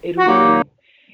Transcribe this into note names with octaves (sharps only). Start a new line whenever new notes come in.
F#4
A#2 F#3 A#3 D#4 G4